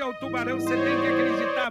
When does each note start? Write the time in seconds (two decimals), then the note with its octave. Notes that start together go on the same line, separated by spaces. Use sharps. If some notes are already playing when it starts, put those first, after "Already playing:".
Already playing: D#5
0.21 G#2 E3 G3 B3 E4
0.67 C5
0.77 C#5
0.86 D5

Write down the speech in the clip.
é o tubarão, você tem que acreditar